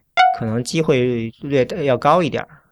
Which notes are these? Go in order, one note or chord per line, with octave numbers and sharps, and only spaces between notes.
F5 F#5